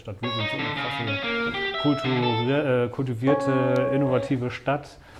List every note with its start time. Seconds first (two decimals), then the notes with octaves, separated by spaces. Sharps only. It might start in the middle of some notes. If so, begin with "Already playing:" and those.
0.24 C#5
0.40 D#4
0.59 D3
0.77 C#3
1.08 C#4
1.24 A#3
1.54 G4
1.74 E5
2.04 D3
2.23 A4
3.27 C#4